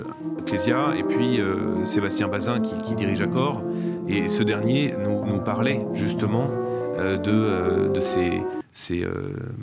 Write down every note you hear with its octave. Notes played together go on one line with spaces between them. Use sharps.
D#4
E3
C4
D#4
D#4
E3
G3
D#4
A3
A3
F#3
D#4
D#4
C4
C4
A3
A3
A3
A#2
F3
F3
F3
A3
F3
F3
F3
G#3
G#3
C4
F3
C4
C4
C4
A#2
C4
G#3
A#2
F3
F3
A#2
B4
F#4
B4
D4
D4
A3
A3
F#4
G3
C4
F#4
F#4
F#4
D#4